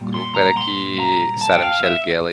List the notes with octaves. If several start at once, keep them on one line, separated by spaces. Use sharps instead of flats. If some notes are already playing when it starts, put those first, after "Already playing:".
Already playing: A#2 G3 A#3
C6
A#5
C6
A#5
A5
G5
F5
E5